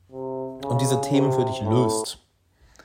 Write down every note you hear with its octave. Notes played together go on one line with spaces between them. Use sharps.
C3
C#3
C3
A2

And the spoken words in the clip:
und diese Themen für dich löst,